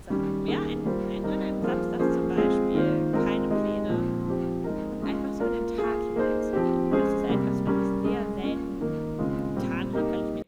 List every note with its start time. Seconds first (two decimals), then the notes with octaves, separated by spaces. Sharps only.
0.10 D#3 G3 C#4 G4
0.48 D#3 A#3 C#4 G#4
0.86 G3 A#3 F4 C5
1.24 G3 C4 D#4 A#4
1.62 F3 A#3 F4 G#4 C5
1.99 F3 A#3 C#4 G#4 C5
2.37 G#3 C4 F4 G#4
2.75 D#3 A#3 F4 C5
3.13 G#3 C4 F4 A#4
3.50 G#3 D#4 G4
3.89 A#2 F3 C4
4.26 F3 C4 G4 C5
4.64 G#3 C4 D#4 A#4
5.02 G#3 C#4 F4
5.40 A#3 F4 A#4
5.78 A#3 F4 G#4
6.16 A#3 D#4 G#4 C5
6.53 F3 C4 G4
6.91 G#3 C#4 G#4 C5
7.28 C3 G3 A#3
7.67 G3 C#4 G4 A#4
8.04 G#3 C#4 G#4
8.43 A#3 C#4 F4
8.81 D#3 A#3 D#4 A#4
9.18 C#3 G#3 C4 F4
9.56 A#2 G3 C4
9.93 A#3 D#4 G4 A#4